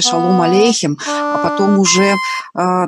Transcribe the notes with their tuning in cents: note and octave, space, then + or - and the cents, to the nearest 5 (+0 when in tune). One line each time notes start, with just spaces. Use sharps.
B3 +0
D4 +0
C6 -10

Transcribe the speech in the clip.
Шалом Алейхим, а потом уже э,